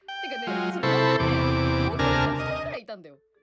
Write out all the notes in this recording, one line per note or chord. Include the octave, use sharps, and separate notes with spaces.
G5
F#3 G#3 F4
C3 E4 A4 C5 B5 C#6
E2 C3 D6
D2 C3 D4 A#4 G#5 F6
D#5